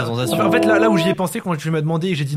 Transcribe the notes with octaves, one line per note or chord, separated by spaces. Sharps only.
G#2 G#3 E4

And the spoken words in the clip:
En fait, là, là où j'y ai pensé quand tu m'as demandé et j'ai dit